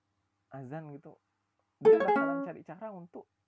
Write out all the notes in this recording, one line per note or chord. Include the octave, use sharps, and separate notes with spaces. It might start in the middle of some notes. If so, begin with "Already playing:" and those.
A4
E4
C#5
G#4
C#4